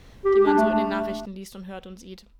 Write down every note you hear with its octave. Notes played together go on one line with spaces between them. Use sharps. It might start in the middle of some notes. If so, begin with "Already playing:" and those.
G4
G4
D4
A3